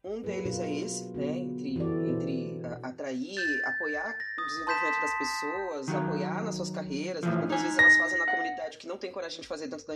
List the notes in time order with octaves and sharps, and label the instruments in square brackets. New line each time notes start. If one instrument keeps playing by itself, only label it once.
[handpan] F#3 A#3 F4 G#4 B4
B2 D4 F4 A#4
D3 B3 F#4
E3 F#4 G4 A4 D5
B2 D4 F#4 C5
[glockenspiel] G6 A6
A#6
D#6
A5 C6 G6 B6 E7
[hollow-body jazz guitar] D#3 F#3
A2 E3 F3
D#4 G#5
[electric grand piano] A#6
[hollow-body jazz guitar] F#5